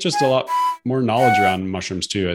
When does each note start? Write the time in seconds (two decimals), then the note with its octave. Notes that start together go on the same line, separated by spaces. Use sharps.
0.13 G#5
0.49 B5
1.18 F#5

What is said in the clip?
just a lot more knowledge around mushrooms too. I